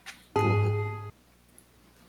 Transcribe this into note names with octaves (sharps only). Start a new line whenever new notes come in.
G#2 G#4